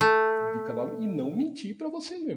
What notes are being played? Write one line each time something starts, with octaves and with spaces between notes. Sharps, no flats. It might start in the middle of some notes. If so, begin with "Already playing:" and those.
A3